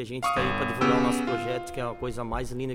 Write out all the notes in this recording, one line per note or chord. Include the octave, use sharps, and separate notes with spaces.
F5 C#6 D#6
G1
C#3 B3 G4 G5 E6
F4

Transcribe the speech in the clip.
A gente está aí para divulgar o nosso projeto, que é a coisa mais linda